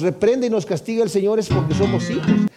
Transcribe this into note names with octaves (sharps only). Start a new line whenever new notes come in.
C3 D#3 E3
C#2 F#2 C3
A#2
F3
D#3
F3 G#3 B3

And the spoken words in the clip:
reprende y nos castiga el Señor es porque somos hijos.